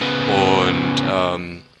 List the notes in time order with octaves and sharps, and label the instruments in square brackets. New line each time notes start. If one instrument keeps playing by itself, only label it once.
[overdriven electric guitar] C#3 B3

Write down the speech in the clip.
Und ähm,